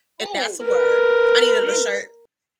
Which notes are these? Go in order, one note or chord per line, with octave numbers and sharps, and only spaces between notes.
A#4 B4